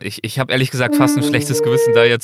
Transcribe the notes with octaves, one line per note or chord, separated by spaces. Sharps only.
D4
D3
A#4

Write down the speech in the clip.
ich ich habe ehrlich gesagt fast ein schlechtes Gewissen, da jetzt